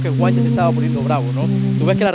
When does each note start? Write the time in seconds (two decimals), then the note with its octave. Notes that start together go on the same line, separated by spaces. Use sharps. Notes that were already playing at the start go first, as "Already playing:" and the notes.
Already playing: C3
0.18 A#3
0.60 C3
1.00 C3
1.42 G3
1.82 G3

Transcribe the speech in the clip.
que Juan ya se estaba poniendo bravo, ¿no? Tú ves que las